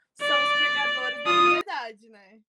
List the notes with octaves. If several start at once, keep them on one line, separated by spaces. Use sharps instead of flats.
D5
F4 D#6